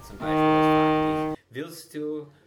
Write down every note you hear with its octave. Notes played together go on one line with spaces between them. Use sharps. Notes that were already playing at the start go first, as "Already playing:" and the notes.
D#3